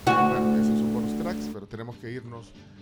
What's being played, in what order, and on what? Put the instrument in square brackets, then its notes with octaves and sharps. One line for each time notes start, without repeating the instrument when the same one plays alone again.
[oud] D2 F#4